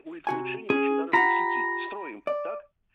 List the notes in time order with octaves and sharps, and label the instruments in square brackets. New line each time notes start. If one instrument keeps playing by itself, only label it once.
[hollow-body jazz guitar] C3 F#4 G#5
[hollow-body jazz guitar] C#4 [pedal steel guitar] G#4
[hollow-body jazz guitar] F4 G4 F#5 [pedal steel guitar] A#5 B5
[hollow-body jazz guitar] D5